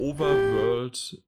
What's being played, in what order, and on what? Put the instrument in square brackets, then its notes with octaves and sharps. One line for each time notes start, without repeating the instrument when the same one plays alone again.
[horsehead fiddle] G4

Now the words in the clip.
Overworld